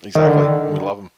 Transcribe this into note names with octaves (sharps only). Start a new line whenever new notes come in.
D#3
D3